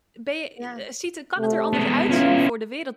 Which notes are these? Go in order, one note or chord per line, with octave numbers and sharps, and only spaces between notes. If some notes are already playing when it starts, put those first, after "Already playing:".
C3 A3
G#3 B3
B3 C#4 E4 F4